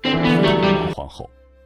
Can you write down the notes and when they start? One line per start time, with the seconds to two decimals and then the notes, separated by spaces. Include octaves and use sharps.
0.05 D3 C4
0.13 E3
0.20 D3 B3
0.37 G3
0.44 F#3 A3
0.64 G3